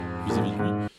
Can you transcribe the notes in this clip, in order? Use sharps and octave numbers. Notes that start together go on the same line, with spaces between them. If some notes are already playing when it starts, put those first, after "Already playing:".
Already playing: F2 G#2
A#2
G#2
G#2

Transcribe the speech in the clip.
vis-à-vis de lui.